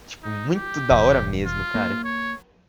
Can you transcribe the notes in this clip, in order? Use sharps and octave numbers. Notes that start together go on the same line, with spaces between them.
D#4
G4
E1
F4
A#3
C#5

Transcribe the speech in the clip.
Tipo, muito da hora mesmo, cara.